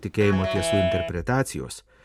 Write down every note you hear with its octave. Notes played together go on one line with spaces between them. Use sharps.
F#3
E3
F#3
E3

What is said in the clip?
tikėjimo tiesų interpretacijos,